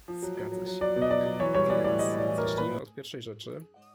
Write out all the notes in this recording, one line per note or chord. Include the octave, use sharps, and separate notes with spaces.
F3
F#3
F#3
F#3
F#3
F#3 D5
B2
D#5
F#3 D5
F#3
E3 C#5
G3 C#5
E3 D5
A2 D5
G3 D#5
A2 D5
E3
A2 A#4
A#2 B4